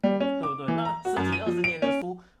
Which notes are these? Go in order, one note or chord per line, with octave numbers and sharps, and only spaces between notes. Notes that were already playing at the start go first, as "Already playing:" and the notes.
G3
C#4
D6
E3
A#5
F#4
F#2
D#7
F3
D7
C#4